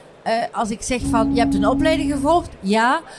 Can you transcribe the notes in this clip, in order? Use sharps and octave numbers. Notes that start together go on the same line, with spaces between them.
F1 C#2 C#4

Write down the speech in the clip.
eh, als ik zeg van, je hebt een opleiding gevolgd, ja,